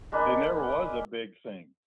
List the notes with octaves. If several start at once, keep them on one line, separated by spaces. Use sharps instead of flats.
G#3 A#3 D4 B4